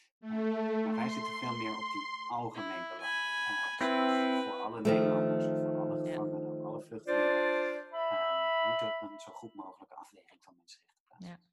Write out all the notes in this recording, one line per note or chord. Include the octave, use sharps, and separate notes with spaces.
A3
C6
E4
G#5 B5
C4 E4 B4
D#3 F3 A3
D4 F4 C5 D5
E5 B5